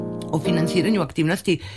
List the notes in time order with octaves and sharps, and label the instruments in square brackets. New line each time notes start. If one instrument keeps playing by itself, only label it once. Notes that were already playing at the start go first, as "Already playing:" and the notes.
Already playing: [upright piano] A#2 F3 G#3 D#4
G3 A#3 D#4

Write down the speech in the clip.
o finansiranju aktivnosti